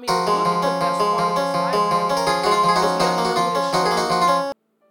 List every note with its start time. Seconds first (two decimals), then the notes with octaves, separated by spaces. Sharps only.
0.08 F3 F#4 A#4
0.27 G#3
0.45 F3
0.63 C#4
0.81 F3
1.00 G#3
1.18 F3
1.36 C#4
1.54 F3
1.73 G#3
1.91 F3
2.10 C#4
2.17 A#4
2.27 F3 F4 G#4
2.44 G#3 F#4
2.51 F4
2.64 F3 G#4
2.76 D#4 F#4
2.82 C#4
3.00 F3 D#4 F#4
3.18 A#3
3.25 F#4
3.36 F3 F4
3.55 C#4
3.73 F3 D#4 F#4
3.86 G#4
3.91 A#3
3.97 D#4 F#4
4.10 F3 F#4
4.22 F4
4.28 C#4